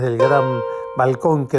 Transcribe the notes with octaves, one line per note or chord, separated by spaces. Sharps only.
A#4 C5